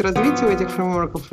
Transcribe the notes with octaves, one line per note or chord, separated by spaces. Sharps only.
F3 F#3 B3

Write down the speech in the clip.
развития у этих фреймворков,